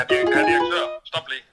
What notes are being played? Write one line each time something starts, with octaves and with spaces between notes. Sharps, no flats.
F#4 D#5
F4
G#4
D#4
F4 G#5
F4 B4
D#5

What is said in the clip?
direk- herr direktør, stop lige.